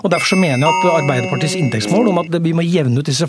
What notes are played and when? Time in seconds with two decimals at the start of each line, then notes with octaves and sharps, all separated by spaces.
0.13 C7 C#7 E7
0.66 F#3 A#5 D#6 F7
1.79 G#2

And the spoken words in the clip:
Og Derfor så mener jeg at Arbeiderpartiets inntektsmål om at vi må jevne ut disse